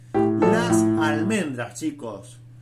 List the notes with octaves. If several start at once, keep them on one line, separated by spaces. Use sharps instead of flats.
A2 G4
A#1 A4
A2
A2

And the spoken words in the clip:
Las almendras, chicos.